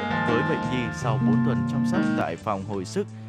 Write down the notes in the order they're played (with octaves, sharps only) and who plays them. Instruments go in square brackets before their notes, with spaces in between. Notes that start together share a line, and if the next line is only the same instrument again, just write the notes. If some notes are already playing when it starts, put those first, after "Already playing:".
Already playing: [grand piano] G#3 A#3
[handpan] D#3 [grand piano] F3
[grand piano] F3 [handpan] D#4
[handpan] D#4
D#3
D#3
C3
A#3
A#3
D#3
A#3
[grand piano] D#3 [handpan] G#3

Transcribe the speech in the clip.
Với bệnh nhi sau 4 tuần chăm sóc tại phòng hồi sức